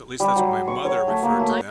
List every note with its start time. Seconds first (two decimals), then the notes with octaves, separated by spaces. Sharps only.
0.20 G3
0.36 F#3
0.68 C#6
0.85 C#5
1.08 A3
1.23 A#3
1.39 A3